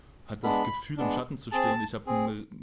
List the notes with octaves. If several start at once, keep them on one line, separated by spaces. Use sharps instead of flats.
G#3 B3 D4 B5
G#3 B3 D4
C4 G#4 A5
C4 G#4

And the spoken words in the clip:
hat das Gefühl, im Schatten zu stehen. Ich habe ein,